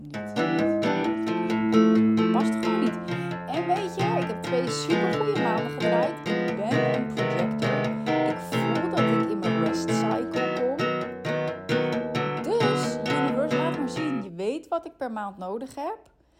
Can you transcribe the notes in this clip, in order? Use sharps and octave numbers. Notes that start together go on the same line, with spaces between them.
G#2
E3 G3 B3 D4
G#2
E3 G3 B3 D4
A2
F3 A3
A2
F3 A3
A2
F3 A3
A2
F3 A3
F2
C#3 F3
F2
C#3 F3
F2
C#3 F3
F2
C#3 F3
D3
F3 G#3 B3
D3
F3 G#3 B3
D3
F3 G#3 B3
D3
F3 G#3 B3
D2
C3 D#3 G#3 B3
D2
C3 D#3 G#3 B3
D2
C3 D#3 G#3 B3
D2
C3 D#3 G#3 B3
F2
C3 E3 A3 C#4
F2
C3 E3 A3 C#4
F2
C3 E3 A3 C#4
F2
C3 E3 A3 C#4
F#2
D#3 F#3 B3
F#2
D#3 F#3 B3
F#2
D#3 F#3 B3
F#2
D#3 F#3 B3
D#2
D3 F#3 B3
D#2
D3 F#3 B3
D#2
D3 F#3 B3
D#2
D3 F#3 B3
F2
C#3 F#3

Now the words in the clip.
Niet, niet allemaal toeters en bellen en zo. Dat past gewoon niet. En weet je, ik heb twee supergoeie maanden gedraaid. Ik ben een projector. Ik voel dat ik in mijn rest cycle kom. Dus, universe, laat maar zien. Je weet wat ik per maand nodig heb.